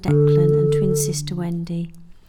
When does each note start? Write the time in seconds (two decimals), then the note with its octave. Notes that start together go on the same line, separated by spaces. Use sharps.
0.08 D3 A4